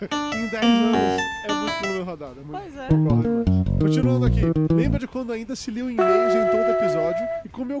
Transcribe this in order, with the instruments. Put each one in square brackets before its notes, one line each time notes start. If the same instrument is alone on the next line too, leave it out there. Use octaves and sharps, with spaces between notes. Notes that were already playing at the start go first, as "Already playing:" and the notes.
[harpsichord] D4
E5
A#3
F#2
A5
D4
E4
E5
[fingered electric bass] D#3
A#2
A#3
F#2
F#1
D#3
B2
A#1
E3
D#3
E3
A1
[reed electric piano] F#4 E6 [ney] E5